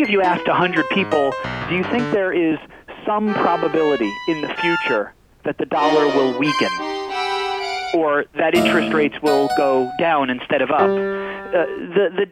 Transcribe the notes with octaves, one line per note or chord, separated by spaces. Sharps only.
C7
E4
B4
F#4
C5
G#2
D#5
C5
B1
G1
G2
D3
G4 A4
C#5
B5
A5 F6
D4 F4 F#4 A#4 D5 D#5
B4
C6 G6 D7
D#4 G4 C6
G4 G#4 F#5 G5 B5 E6
F5 F#5 D7
D#2 A2 E4 D#5 F5 D6
B4 D#5 F#5
F#5
G3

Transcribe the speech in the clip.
if you asked a hundred people, do you think there is some probability in the future that the dollar will weaken? Or that interest rates will go down instead of up. Uh, the,